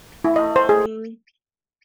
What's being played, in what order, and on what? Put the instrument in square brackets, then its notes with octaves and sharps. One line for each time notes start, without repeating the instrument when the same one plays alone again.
[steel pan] E4
D#5
C5
G#4